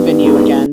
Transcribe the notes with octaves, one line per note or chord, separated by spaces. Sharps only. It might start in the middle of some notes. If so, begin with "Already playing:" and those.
Already playing: G2 B3 D#4
G#3 B3 D#4 G#4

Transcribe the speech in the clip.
venue again,